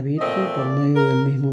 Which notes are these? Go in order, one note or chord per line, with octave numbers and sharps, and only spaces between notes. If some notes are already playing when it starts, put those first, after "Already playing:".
A#2 A3 C4 D#5
D5
A#4